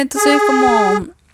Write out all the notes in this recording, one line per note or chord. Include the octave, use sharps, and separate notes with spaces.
G#4